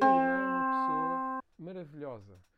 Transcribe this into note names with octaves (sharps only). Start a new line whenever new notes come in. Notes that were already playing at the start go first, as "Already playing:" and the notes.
C4